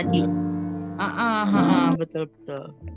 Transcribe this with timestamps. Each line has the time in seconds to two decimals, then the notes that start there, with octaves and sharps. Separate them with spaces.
0.02 G2 D3 F3 A#3
1.52 D3 F3 C4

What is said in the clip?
tadi ah uh, uh, uh, uh, betul betul